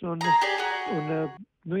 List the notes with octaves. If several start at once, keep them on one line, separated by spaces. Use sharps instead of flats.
G#4 A#5
G4 G#4 D5
F#4 G#4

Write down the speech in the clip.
un, un nu